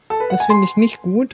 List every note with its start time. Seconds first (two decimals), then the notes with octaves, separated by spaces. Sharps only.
0.10 A4
0.20 B4
0.30 F#5
0.40 G#5
0.50 C6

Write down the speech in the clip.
Das finde ich nicht gut.